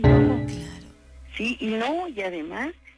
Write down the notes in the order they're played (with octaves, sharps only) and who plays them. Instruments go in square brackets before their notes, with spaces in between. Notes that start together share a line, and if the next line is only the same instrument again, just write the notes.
[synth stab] D2 A2 C3 D4 G#4 B6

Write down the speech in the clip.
No. Claro. Sí, y no, y además,